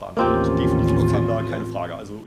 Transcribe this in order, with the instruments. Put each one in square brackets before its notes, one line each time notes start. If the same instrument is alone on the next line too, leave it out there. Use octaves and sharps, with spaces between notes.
[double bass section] A1 D#2 C#4 [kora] A#3 C4 G4 [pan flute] F4